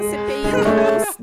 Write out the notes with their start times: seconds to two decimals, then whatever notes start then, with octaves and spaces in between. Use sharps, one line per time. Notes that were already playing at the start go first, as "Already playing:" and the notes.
Already playing: G#3
0.44 G#3
0.57 G#3
0.65 A3